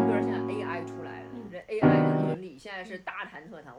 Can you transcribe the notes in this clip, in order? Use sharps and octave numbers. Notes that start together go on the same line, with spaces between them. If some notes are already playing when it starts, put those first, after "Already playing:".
Already playing: A2 F#3 A#3 C#4 F#4
C3 D#3 F#3 B3 D4